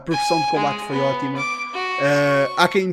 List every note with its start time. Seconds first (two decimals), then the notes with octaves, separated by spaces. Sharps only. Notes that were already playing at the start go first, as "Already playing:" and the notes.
0.12 G#5
0.56 G#3
0.91 B3
1.37 D6
1.74 F#4
2.10 C#6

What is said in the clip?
progressão de combate foi ótima. Ah, há quem